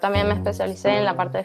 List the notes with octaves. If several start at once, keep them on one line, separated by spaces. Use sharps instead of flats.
F#2
C3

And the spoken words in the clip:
también me especialicé en la parte de